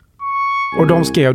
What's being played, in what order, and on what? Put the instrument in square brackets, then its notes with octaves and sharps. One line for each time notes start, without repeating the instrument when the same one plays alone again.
[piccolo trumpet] C#6
[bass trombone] C2 [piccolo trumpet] G#5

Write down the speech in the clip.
och de skrev